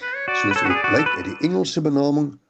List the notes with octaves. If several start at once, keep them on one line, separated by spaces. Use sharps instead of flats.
B4
C#5
F#4 D5
B4
A4 C#5
F#4 B4
G#4 D5
F#4
A4
B4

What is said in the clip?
soos ook blyk uit die Engelse benaming